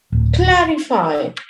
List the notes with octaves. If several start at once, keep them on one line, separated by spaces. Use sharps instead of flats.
D1